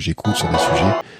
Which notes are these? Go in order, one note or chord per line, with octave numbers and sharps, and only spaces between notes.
B3
A4
E3 B3 C#5 F#5
F#3
E3 F4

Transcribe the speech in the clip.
j'écoute sur des sujets.